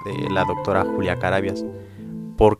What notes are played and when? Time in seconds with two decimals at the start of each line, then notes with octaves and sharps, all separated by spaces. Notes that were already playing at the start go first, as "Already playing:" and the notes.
Already playing: C6
0.10 C3 G3 D4 B5
0.26 B5
0.36 A5
0.41 D3 B5
0.57 C5
0.73 A3 C4 E4 A4 B4
0.89 B4
1.04 B2 C5
1.35 A3 E4 G4 B4
1.67 G2
1.98 E3 A3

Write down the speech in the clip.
de la doctora Julia Carabias. ¿Por